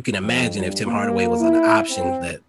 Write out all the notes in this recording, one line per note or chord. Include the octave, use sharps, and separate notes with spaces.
F2
G2
A#3
E4
C4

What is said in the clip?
can imagine if Tim Hardaway was an option that